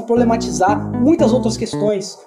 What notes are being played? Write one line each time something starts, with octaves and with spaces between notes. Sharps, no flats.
B1 B2
G#1 G#2 D4
B3
C2 B2 A3
D3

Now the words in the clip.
a problematizar muitas outras questões,